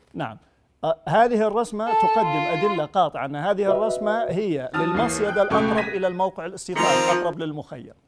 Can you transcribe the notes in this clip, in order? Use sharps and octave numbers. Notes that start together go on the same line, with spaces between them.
A4
F4
F#4 B4 D#5 E5
F#3 A5 D#6 F6 A6
D#2 E3 C7
G5 F#6
C#2 B2 A3 G5 C#6
G#6 A#6 B6 D#7
D#3 F3 C4 A#5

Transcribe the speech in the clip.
نعم. آه هذه الرسمة تقدم أدلة قاطعة أن هذه الرسمة هي للمصيدة الأقرب إلى الموقع الاستيطان الأقرب للمخيم.